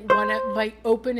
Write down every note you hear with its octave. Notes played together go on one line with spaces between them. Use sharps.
C5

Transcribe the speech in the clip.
one of my open